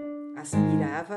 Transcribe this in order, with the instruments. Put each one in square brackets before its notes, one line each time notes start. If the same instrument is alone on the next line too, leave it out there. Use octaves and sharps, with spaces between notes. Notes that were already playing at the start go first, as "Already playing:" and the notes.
Already playing: [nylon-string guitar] D4
G#2 D#3 G#3